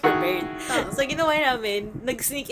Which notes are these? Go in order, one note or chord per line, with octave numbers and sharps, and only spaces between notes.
D#3 E4 F#4 G#4 F#5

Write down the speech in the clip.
prepared. So, ginawa namin, nag-sneak